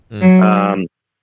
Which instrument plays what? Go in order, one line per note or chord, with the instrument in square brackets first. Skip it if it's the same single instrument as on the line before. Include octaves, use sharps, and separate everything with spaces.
[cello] F#3